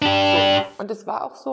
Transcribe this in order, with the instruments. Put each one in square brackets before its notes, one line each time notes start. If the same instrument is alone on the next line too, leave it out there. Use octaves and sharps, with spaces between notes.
[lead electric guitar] D4 G4